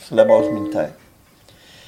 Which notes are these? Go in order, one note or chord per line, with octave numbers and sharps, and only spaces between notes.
C5
D5
D#4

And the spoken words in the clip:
sur la base militaire.